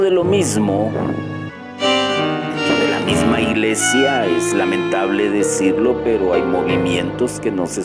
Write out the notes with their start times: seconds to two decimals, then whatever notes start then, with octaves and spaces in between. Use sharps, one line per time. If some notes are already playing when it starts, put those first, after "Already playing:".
0.22 G#2 B2 D#3
1.80 C4 G4 D5
2.17 D#3
2.56 D4 A#4
3.05 E2 G#2 D3
3.79 F#5
4.23 F4
5.39 D#4 A#4 B4
6.33 F#4 G4 A#4 C5 F5 G5
6.69 G#1 B4 C5 A#6 D#7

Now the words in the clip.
de lo mismo, de la misma iglesia, es lamentable decirlo, pero hay movimientos que no se